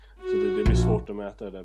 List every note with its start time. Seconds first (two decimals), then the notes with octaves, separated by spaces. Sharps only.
0.22 F#4
0.66 A#1